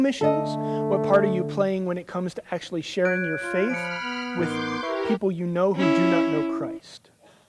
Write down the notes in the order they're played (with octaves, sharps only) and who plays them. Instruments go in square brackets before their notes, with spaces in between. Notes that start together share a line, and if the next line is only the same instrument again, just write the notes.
[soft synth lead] D3 [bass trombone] A3 [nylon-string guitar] A4 D#5
[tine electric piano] C#5 [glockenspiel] F#6 G#6 D7
[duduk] F4
[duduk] F3 [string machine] B5 F6 [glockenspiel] C#7 D7
[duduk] B3
[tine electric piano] A1 D#4 A#4 [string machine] C6 D6 G6
[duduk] E4 [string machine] G4 A#4 [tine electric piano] B4 E5 C#6
[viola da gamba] C#4 E4